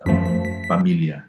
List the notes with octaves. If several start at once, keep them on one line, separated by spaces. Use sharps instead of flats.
F#2 F3 A3 B6
B6
B6
B6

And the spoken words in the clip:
ang pamilya